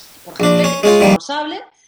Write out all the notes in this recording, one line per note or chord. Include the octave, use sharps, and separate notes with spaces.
A#1 D4
C#4
G#3 C#4 F4
A#2 D#3 F3 G3